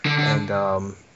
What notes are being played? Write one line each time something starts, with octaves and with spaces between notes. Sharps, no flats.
D3
D3